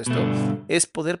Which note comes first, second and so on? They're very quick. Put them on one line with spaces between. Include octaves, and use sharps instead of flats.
B2 A3 D3 G2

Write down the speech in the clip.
esto, es poder